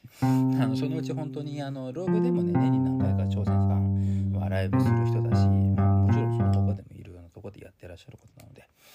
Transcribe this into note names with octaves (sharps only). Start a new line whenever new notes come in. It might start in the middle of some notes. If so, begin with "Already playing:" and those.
C3
F3
C3
G2
G2
C3
A#2
G2
G2
A#2
G2